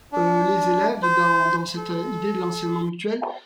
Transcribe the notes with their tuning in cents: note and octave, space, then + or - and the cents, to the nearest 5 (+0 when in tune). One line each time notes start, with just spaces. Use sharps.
D4 -20
C5 -25
A4 -35